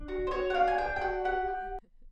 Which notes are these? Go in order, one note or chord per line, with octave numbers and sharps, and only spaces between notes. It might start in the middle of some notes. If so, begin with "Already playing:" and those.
Already playing: D4
F#4
C5
F#4 C#5
F#5
D4 F5
G#5
D4 G5
G5
F#4 F#5
G4 F#5
G4